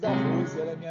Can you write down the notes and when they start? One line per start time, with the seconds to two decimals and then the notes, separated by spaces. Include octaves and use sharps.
0.04 F#3
0.07 C3
0.10 C#4
0.13 G#3